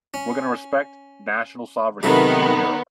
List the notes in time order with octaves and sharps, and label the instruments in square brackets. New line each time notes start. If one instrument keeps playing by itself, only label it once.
[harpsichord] C#4
[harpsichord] C3 F#3 A3 [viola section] D#3 B5 [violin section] B3 D#4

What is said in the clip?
We're going to respect national sovereignty in Europe.